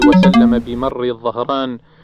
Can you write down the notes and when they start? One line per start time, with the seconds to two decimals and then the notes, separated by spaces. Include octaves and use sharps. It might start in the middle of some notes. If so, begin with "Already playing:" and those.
0.02 D4
0.12 F#3
0.23 F#3
0.34 A#3